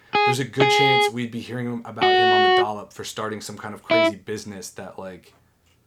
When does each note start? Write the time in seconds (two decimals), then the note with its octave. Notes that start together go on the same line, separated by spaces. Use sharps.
0.15 G#4
0.62 G#4
2.03 F#4
3.91 E4